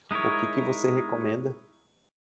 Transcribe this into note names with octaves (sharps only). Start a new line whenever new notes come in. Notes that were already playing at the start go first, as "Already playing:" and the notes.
G#3 D#4 E4 A#4 C#5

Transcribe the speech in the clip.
o que, que você recomenda?